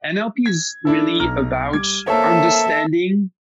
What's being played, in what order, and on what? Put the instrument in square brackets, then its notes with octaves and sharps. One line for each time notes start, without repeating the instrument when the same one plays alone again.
[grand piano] G#6
D4 E4 A4
B1 A#5 F6
G3 D6 G#6
[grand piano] A#3 C5 C#5 [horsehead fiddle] A4 E5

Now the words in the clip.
NLP is really about understanding,